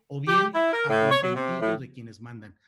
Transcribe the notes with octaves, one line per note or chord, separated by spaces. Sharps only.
G4
E4
A#4
A2
C#5
F#3
C3
A2